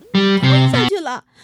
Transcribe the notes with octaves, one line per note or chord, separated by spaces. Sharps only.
G3
C3
B2